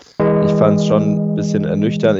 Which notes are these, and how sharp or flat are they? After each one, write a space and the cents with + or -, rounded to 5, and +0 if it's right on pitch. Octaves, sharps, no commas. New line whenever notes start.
E3 -40 G#3 -30 D#5 +0